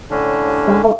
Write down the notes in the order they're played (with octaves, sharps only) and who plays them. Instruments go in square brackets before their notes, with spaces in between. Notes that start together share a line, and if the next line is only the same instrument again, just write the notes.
[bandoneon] A2 D3 C#4 D4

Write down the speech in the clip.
animação.